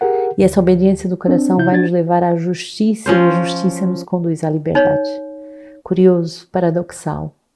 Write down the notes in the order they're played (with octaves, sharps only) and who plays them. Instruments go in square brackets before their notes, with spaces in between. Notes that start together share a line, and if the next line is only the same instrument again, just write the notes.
[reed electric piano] G4 G#4 A#4 F#5
D2
C4 D4
C#3 E4 G6
D4 F#4 G#6 A6
[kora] F3 C#4 C5
[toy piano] D#4 C#5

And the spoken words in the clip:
E essa obediência do coração vai nos levar à justiça e a justiça nos conduz à liberdade. Curioso, paradoxal.